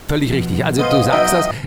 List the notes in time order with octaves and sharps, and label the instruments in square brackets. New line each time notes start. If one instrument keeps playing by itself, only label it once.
[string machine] B2 F3 B3
[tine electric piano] B3 C5 F5 [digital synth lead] D#5 [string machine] G#5
[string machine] F#3 [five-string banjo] D#4 F#4 E5 [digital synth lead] D#5 [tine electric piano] G5 G6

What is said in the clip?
Völlig richtig. Also du sagst das,